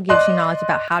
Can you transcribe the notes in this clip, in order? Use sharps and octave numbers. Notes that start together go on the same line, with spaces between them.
D5 D#5 C6 F#6